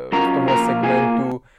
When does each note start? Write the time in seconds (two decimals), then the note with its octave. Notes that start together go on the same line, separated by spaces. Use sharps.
0.12 F#3 C#4 F4 A#4 A#5
0.48 F3 A#3 F4 A#4 A#5
0.83 A#2 F3 A#3 F4 G#4 G#5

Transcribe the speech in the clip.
v tomhle segmentu